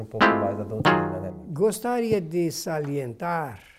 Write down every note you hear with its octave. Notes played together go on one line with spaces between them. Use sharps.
G#3 A3 C4 E4 F4 G4
D#3 F#3 F4 F#4 G#4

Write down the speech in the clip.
um pouco mais da doutrina, né? Gostaria de salientar,